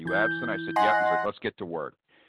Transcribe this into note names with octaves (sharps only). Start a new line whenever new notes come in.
E3 G6
D#5 F#5 G#5 C6 F#6 A#6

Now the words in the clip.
You absent? I said, yep. He's like, let's get to work.